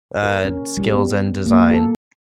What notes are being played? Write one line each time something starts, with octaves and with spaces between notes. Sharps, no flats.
A#4
C#4
G3
B3
A#3
A4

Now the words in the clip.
uh, skills and design.